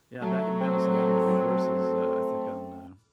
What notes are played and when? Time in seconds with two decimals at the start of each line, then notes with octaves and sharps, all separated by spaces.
0.22 F#3 A3
0.61 C4